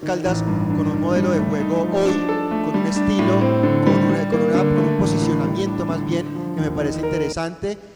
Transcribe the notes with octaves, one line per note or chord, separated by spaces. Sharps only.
D#3
A1
G2
D4
D#3
G3
A3
D#4
F3
D4
A4
A3
G3
D4
A2
C4
D3
G3
G3
A#3
D3
A3
A1
A2
G3
D4
D3
D3
F3
D#2
D#4
A#4